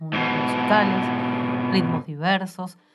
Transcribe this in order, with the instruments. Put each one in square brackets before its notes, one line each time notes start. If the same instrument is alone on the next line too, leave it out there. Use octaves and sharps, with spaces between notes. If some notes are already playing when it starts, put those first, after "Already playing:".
[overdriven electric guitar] G#2 B2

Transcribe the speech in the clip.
mundos musicales, ritmos diversos,